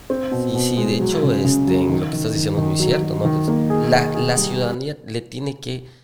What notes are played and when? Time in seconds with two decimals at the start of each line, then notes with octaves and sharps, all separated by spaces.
0.10 C4
0.31 B2
0.55 B2
0.77 G#3
1.00 F#3
1.23 C#3
1.45 C#3
1.67 F#3
1.89 D#3
2.13 D#3
2.35 D#3
2.57 D#3
2.80 F#3
3.02 F#3
3.25 D#3
3.48 A#3
3.70 G#4
3.92 G#4
4.14 G#4
4.37 G3